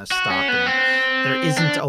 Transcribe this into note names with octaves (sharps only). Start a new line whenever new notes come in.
F#4
C#4
B3
C4
D4